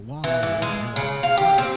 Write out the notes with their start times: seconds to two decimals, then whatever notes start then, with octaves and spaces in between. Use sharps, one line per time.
0.24 E3
0.43 E3
0.62 G#3
0.96 C#3
1.23 F5
1.37 G4
1.58 C4